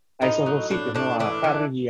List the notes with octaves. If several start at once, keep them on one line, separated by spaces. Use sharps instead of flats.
A2 D#4
F#3
A2 D4
A2 D4
E3 D4
E3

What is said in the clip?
a esos dos sitios, ¿no? A Harris y